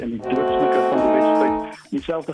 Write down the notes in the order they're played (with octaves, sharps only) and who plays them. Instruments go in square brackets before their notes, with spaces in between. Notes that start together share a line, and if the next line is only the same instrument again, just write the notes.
[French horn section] B2 A3 C4 F#4
E3 A3 D#4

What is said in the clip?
in die doodsnike van die wedstryd. Dieselfde